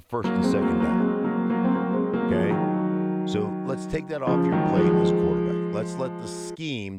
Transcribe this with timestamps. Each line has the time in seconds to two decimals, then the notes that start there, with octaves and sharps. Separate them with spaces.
0.24 F#3 A#3
0.43 G#3 C4
0.62 F#3 A#3
0.80 F#3 A#3
0.99 G#3 C4
1.24 F#3 A#3
1.50 F#3 A#3
1.64 C4
1.75 F#3 A#3
1.93 G#3 C4
2.13 F#3 A#3
2.31 F3 G#3
2.50 D#3 F#3
4.27 C#3 F3
4.52 D#3 F#3
4.76 F3 G#3